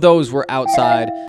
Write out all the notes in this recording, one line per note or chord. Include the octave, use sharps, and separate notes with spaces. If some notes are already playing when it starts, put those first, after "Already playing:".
Already playing: C5
F4
C5
E4 G5
F5
E5
E4 F5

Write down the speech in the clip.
those were outside.